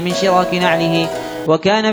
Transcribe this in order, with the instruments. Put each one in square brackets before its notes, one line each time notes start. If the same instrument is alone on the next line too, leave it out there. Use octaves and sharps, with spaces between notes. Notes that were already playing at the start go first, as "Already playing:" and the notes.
[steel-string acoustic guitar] E3 A#3 E4 C#5
C#3 G3 B3 E4
G#4
A#4
B2 G#3 D#4 B4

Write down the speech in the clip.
من شراك نعله. وكان